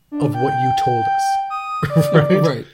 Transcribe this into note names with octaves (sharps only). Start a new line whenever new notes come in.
D4
G5
D#6
D5